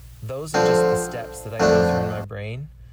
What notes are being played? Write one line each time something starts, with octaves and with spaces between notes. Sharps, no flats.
D3 F3 C4
F2 D3 A3 D4